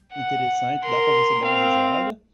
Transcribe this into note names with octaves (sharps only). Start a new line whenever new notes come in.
F#5
A#4 C6
C4 F5